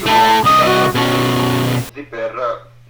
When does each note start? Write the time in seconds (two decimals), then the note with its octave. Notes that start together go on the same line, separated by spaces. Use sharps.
0.06 A3 E4 A5
0.44 C2 D#5 D#6
0.65 F#4
0.95 B2 C#4 F#4